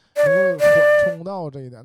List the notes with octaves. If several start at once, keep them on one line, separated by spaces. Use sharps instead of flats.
D5
C#5
D5